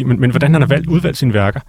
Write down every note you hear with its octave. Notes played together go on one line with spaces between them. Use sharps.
C#2
E3
C#3
C#2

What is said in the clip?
i, men, men hvordan han har valgt, udvalgt sine værker.